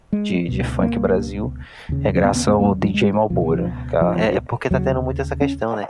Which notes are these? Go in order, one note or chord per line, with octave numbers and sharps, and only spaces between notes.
G#3
C#2 B2
A#3
D#2 C#3
B3
B3
B3
A#3
F#3
G#3
C#2 B2 F3
D#3
F3
F3
D#2 C#3 F#3
C#4